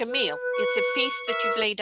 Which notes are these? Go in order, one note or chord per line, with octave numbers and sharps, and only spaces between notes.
B4
C#6
A#4 E5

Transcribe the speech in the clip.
a meal. It's a feast that you've laid